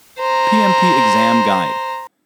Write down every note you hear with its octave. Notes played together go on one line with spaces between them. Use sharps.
C5 A#5